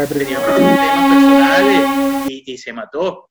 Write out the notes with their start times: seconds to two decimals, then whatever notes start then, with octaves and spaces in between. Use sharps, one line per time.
0.29 C#4